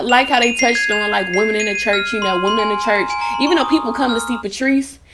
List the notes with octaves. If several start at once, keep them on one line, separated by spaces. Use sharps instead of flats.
F7
F7
D#7
C7
G#6
F7
C7
D#7
D#7
F6
C6
C6
G#5
A#5
G#5
A#5
C6
C#6
D#6
F6